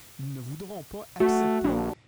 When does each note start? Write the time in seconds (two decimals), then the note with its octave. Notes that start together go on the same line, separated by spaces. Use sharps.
1.20 A3 F#4
1.64 A#1 D4